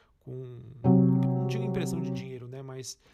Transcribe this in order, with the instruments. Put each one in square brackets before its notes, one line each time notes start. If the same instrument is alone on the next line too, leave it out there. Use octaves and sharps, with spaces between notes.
[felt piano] C3 F#3